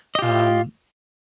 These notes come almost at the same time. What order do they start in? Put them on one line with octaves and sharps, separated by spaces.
D#5 G4 F4